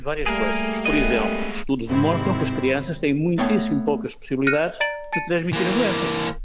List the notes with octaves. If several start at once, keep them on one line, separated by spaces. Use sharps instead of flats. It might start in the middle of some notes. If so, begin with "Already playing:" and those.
G3 A3 A#3 G#4 A#4
G#3 A#3 B3 C#4 D#5
G#1 C3 D#3 C4 E4
A3 B3 C#5 G5
F6 F#6 A#6 C#7 D#7
D5 A#5 A6 D7 F#7
A5 A6 C#7 D#7
E3 A#3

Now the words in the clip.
de várias coisas. Mas, por exemplo, estudos demonstram que as crianças têm muitíssimo poucas possibilidades de transmitir a doença.